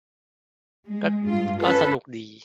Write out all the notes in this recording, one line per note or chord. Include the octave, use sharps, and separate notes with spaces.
G#3
G2 F4
C#4 A4 B4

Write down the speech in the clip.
ก็ก็สนุกดี